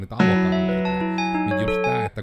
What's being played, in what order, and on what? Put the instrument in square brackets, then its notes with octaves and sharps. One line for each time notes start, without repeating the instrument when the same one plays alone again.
[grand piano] F#3 [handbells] A5
[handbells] E4
E5
B4
A5
E4
G#5
D#4
C#5
A4
G#5